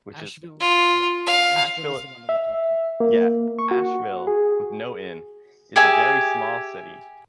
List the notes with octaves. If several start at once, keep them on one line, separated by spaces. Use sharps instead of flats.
F4
F5
E5
A#3
C#6
F#4
G#4
G4 G#4 E5 G#5